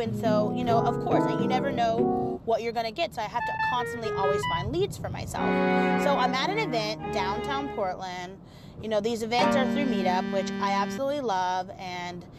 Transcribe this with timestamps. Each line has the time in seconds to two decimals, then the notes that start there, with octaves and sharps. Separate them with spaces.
0.05 A#2 G#3
0.25 F3 G#3 B3
0.68 C#3 A#3 G#4 A#4 B4
1.11 D#3 C4 D#4 E4 A4 B4
1.39 G3 A#4
1.98 A#3 C4 F#4 G4
3.40 A5
3.59 A5
3.78 A#4
4.03 G#4
4.23 G#4
4.43 B5
5.36 F#3 B3 C#4 F#4 G#4
6.40 D#3
6.99 D2 G#4
9.39 G3 A#3 D5 A#5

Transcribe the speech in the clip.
And so, you know, of course, you never know what you're going to get. So I have to constantly always find leads for myself. So I'm at an event downtown Portland. You know, these events are through Meetup, which I absolutely love. And